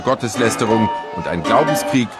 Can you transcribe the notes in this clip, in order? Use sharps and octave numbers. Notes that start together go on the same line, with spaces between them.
E3 F3 B3 C#4 D4
D5 A#5
G3 A#3 C#4 D4
B3 D5 G5